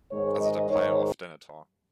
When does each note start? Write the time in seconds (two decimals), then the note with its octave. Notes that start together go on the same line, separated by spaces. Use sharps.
0.11 G#2 D#3 G#3 C#5
0.41 D#5
0.70 G#2 D#3 G#3 C#5